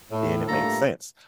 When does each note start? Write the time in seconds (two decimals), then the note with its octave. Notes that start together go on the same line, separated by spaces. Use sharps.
0.12 A2
0.48 G2 A#2 A3 A#3 A4 A#5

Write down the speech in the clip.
then it makes sense.